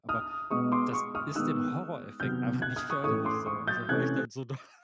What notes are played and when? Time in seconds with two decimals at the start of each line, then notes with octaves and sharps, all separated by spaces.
0.09 D#6 F6
0.51 B2 G#3 B3 C#6 D#6
0.72 C6 D6
0.93 C#6 D#6
1.15 D#6 F6
1.35 D#3 G#3 B3 E6 F#6
2.20 C3 D#3 F#3 B3 F6 G6
2.62 F#6 G#6
2.76 D#6 F6
2.90 C#6 D#6
3.04 A2 E3 A3 C#4 C#6 D#6
3.25 C6 D6
3.46 C#6 D#6
3.68 G6 A6
3.89 C3 E3 A3 C#4 F#6 G#6